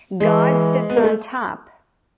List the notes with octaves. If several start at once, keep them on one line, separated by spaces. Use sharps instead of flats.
E3 G#3
B3
A#3
A3